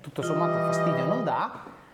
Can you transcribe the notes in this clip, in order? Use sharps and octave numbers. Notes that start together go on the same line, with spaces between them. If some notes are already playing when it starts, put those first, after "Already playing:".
E3 G3 F4 D#5